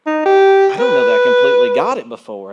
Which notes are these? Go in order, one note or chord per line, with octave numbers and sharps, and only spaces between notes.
D#4
G4
B4